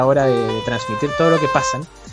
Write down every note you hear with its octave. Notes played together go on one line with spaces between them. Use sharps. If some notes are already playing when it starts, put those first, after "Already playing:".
G4
B4
C5
D5
C5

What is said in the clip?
ahora de, de transmitir todo lo que pasan.